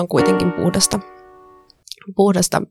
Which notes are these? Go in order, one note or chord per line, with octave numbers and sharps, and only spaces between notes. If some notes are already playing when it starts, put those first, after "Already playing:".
D4 F#4 A#4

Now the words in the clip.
on kuitenkin puhdasta, puhdasta